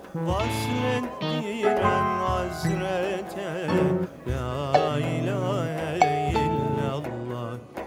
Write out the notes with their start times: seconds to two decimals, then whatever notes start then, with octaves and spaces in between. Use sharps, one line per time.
0.14 E3
0.41 A2 C#3 A4
1.22 D#3 D#4
1.63 G#4 A4 E5 F#5
1.82 G1 F#2 A3 D#5 G5 C6
2.62 B1 E3 B6
3.68 F#2 F3 F#3 A5 C#6
4.74 G4 A4 C#5 D5 F#5
4.91 B2 D3
6.02 G#4 F#5
6.33 E2 A2 A4 A5